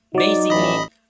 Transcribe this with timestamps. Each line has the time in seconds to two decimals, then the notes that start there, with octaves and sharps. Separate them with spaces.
0.15 F#3 D#4 D5
0.50 A1 D#5 B5